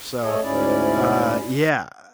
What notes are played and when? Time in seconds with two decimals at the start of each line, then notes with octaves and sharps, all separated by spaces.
0.23 A3 G#4 A4 C#5 D#5
0.42 D2 G#2 C#4 E4 G#4 D5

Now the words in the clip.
So uh yeah,